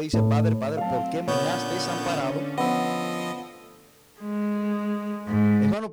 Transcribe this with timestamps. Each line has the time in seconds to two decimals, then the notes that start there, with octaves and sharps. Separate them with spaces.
0.13 A2
0.77 F#3 A3 C4 F5 A5
1.28 A#2 D3 B3 C#4 C#5 G6
2.58 F3 B3 D#5 E6
4.20 G#3
5.28 G#2